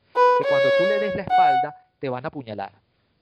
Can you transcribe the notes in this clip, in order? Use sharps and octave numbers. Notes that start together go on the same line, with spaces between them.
B4
C#5
F#5